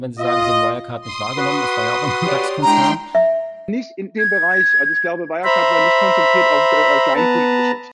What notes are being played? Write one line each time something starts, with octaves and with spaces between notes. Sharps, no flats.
F4 D#5
C6 D#6
F#4 B4
G4 C#5 D5
G#3 D4 E4 G5 A#5 C6
E5
G#6
C5 E5 A#5 B5
B3 B4 A5 A#5